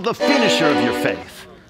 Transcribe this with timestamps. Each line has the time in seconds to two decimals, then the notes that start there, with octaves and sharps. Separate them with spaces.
0.21 B3 D#4 G#4 D5
0.60 B3 D4 F#4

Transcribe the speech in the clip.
the finisher of your faith.